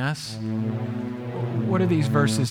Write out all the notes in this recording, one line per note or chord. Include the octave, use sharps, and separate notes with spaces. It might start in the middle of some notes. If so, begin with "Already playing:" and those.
A2
B2
B2
A#2
A2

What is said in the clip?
us? What are these verses